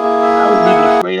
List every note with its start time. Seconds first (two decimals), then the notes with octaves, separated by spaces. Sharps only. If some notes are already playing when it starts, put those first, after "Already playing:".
Already playing: A#3 E4 G#4
0.22 E5
0.65 F#5
0.75 E5
0.85 F#5